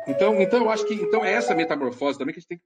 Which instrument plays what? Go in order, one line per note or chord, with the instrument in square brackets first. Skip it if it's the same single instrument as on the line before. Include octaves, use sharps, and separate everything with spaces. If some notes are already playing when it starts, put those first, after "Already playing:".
Already playing: [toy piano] E5
[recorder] C#5
C#5
B4
A4
G#4
G#4
[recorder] A4 [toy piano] F#5
[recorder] B4 [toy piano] D5
[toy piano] F#5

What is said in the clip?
Então, então, eu acho que então é essa metamorfose também que a gente tem que